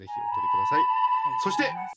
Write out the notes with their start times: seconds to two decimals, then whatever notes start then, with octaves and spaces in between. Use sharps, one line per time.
0.07 G#5 A#5
0.30 A5 B5
1.50 G#5
1.61 G5
1.73 F#5